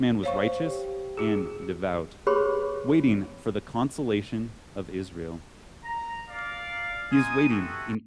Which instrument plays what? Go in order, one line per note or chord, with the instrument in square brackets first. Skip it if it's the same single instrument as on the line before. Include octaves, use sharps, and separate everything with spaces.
[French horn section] C5 [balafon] C#5 F5 C#6
[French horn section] G4
[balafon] F#4 G#4
[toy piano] G4 G#4 B4 C#5 B5 C6
[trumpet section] A#5
D5 F5
D#4 G#5 C6 D#6
A3 F#4 G4 A4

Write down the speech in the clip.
man was righteous and devout, waiting for the consolation of Israel. He is waiting in